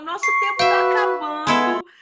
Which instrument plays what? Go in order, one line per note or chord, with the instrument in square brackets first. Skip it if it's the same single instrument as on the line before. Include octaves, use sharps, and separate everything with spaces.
[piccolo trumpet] C#6 [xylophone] C7
[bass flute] F#4 [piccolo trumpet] B4 [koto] E5 G5 [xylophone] F5
[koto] G#3 E4 A4 [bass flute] B3 [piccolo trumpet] G#5